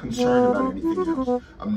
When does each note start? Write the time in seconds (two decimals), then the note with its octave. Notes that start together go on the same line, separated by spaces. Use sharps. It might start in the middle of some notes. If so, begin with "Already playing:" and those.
0.16 B3
0.56 C4
0.82 E4
0.96 F#4
1.06 E4
1.16 C4
1.26 B3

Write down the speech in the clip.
concerned about anything else. I'm